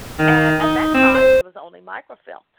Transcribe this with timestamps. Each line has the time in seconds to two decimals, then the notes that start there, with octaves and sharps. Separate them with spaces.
0.19 D#3
0.60 D#4
0.94 C4
1.14 C5